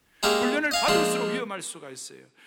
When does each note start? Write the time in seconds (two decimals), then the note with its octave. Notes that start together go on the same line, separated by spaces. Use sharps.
0.23 G#3 A#3 C#4 G4 A#4 E5
0.71 D#5 F5 G#5
0.88 F3 G#3 A#3 D4 C6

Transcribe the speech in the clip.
훈련을 받을수록 위험할 수가 있어요.